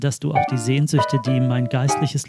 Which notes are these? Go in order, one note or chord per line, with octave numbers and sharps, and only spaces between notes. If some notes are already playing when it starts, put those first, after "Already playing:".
D5 F#5 G5
D4 F4
B4 D5 D#5 B5
E4 D5
D#4 G4 F5 G#5